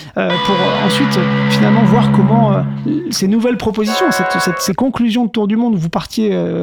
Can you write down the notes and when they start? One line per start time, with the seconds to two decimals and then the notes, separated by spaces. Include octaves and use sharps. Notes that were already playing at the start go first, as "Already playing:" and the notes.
0.30 C#2 B4
3.87 G#3 B3 E4 F#4 C5 C#5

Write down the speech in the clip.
euh, pour ensuite, finalement, voir comment ces nouvelles propositions, ces conclusions de Tour du Monde, vous partiez